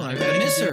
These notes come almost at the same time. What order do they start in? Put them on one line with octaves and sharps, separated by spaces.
D5 D6 C#5